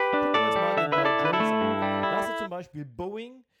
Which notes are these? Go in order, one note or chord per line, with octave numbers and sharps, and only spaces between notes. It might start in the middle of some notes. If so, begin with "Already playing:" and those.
Already playing: G4 B4
D4
A2 A4 D5
G3
D3 E5
B4 E5
E4
A4 D5
D3
B4
E4 A4
A3
G2
G3
E4